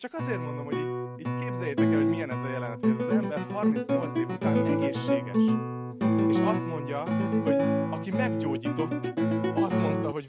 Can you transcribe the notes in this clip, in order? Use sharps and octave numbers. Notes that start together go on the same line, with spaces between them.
B2
B2 F#4
B2
A2 E3 E4
B2
B2 A3
B3
A3
G3
B2 F#3
G3
A3
B3
B2 C#4
D4
E4
F#3
A2 E3 G3
B3
D4
C#4
B2 B3
C#4
A3
B2
A2 E3 G3
G3
F#3
B2
A2 E3 F#3
G3
A3
C#4
A2 E3
A2 E3
B2 D4
E4
D4
F#4
A2 E3 E4
E4
F#4
E4
A2 E3 F#3